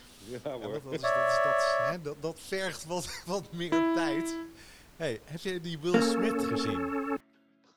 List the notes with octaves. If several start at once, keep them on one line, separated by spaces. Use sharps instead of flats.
C#5 D5 E5
E4
A#3 C#4 A4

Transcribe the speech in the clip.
Ja, hoor. Ja, dat, dat, is, dat, is, dat, hè, dat, dat vergt wat, wat meer tijd. Hey, heb je die Will Smith gezien?